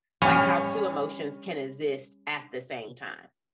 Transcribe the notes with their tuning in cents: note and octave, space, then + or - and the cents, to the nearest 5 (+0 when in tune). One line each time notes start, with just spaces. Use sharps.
G3 +40 C#4 +0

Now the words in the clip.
like how two emotions can exist at the same time.